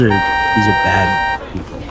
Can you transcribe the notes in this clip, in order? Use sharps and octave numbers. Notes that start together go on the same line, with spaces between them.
G5 A#5